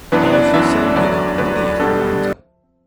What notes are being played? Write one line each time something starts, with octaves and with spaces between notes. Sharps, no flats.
F#2 E3 B3 D4 B4
D5
F#2 E3 B3 D4 E5
D2 D3 F#3 D5
D2 D3 F#3 B4
B2 G3 B3 D4 A4